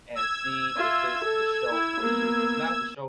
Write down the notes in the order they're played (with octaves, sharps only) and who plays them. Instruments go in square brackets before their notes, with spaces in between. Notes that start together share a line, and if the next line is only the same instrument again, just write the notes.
[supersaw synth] E6 G#6
[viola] F4 E5
A4
E4
A#3 B3